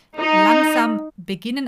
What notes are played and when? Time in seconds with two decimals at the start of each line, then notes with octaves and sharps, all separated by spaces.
0.18 D#4